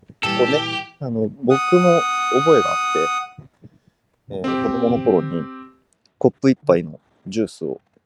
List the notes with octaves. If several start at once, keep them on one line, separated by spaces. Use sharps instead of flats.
A#2 E3 G3 G4 A4
F#5 D#6
C4 G4